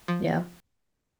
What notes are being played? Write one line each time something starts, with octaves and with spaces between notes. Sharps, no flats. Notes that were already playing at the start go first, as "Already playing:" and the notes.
F3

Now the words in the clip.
Yeah.